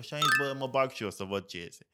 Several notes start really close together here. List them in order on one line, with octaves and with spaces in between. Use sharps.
E6 D#6 G6 A6 E7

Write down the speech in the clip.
și am zis, bă, mă bag și eu să văd ce iese.